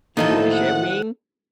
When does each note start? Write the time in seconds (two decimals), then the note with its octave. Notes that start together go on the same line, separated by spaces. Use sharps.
0.17 A2 D#3 F3 F#3 A#3 A4 D#5 A5
0.50 F#5